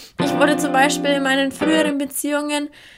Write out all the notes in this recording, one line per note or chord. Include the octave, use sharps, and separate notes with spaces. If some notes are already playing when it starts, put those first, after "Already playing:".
F3 C4 D4 F4 G4
F2 F#3 G3 G4 B4 D5